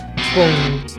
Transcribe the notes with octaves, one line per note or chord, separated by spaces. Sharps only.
B2 C4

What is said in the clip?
con,